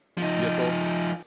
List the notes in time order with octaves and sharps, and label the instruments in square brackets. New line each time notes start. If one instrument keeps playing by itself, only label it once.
[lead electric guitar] F3 D#4